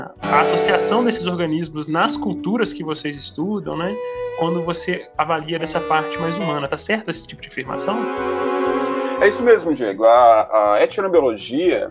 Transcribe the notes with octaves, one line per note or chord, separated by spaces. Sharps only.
G2 E3 F#4 A4
D4
B4
D#3
D4 A#4
E3
C4 C#4 F#4 G#4 B4 C5